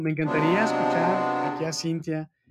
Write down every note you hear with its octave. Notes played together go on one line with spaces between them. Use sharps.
C3 F3 F#3 G#3 B3 D4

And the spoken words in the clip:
Me encantaría escuchar aquí a Cintia